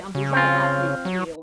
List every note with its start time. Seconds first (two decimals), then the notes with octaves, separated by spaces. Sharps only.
0.15 C#3
0.33 C4 F4
1.05 F#3